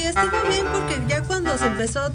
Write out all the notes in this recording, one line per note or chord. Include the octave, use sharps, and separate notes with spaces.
G3
F3
F3
D#3
D3
C3
C3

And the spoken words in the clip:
estuvo bien porque ya cuando se empezó